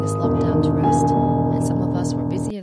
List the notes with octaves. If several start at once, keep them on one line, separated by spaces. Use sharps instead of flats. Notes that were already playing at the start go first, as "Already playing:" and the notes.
Already playing: G#1 D#6
E1
D#3
E1 G#5
E1